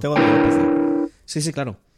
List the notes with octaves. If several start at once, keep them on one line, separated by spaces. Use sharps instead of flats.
D4 E4 A#4 B4 C#5 G5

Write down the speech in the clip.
Cuando llegó PC. Sí, sí, claro.